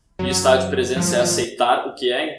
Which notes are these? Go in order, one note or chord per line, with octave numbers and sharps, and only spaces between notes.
F#2 C#3 E3 F#3
G#2 D#3 F3 G3 A#3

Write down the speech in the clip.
e o estado de presença é aceitar o que é.